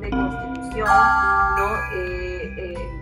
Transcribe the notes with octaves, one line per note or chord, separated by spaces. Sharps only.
C4
G5 A5 D6 F6 G#6
G#6 D7 D#7